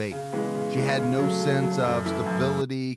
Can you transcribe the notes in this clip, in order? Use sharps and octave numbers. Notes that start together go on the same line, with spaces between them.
C#3
E3 G#3 B3
C#3
E3 G#3 B3
C#3
F#3 A3
C#3
F#3 A3
F#2
E3 A3 E4
F#2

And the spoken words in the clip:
eight. She had no sense of stability,